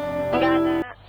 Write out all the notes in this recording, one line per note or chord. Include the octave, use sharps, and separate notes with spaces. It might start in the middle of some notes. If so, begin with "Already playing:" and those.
Already playing: F1 D4
C3
E4